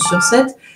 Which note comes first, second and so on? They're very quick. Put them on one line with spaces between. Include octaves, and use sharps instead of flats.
D6 A5 F6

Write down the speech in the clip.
sur 7